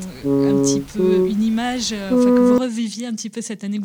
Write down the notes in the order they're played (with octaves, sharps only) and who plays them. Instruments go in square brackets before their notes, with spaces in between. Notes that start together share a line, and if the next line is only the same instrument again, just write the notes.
[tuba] C#3
F#3
B3